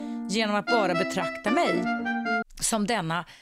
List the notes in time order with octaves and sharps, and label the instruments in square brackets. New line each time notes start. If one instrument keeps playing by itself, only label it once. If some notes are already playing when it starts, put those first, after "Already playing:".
Already playing: [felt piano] A#3 D4
[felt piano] C4 E4 [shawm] F5
[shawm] E5
E5
[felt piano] D4 F4 [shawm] D5
[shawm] E5
[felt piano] A#3 D4
[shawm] F5
[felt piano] A#3
[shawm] G5
[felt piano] A3 [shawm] F5